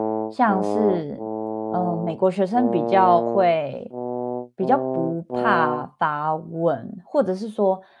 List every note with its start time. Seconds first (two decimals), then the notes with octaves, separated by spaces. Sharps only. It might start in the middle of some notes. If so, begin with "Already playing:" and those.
Already playing: A2
0.49 G#2
1.18 A2
2.56 A#2
3.92 B2
4.61 C3
5.30 B2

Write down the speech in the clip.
像是嗯、呃，美国学生比较会比较不怕发问，或者是说。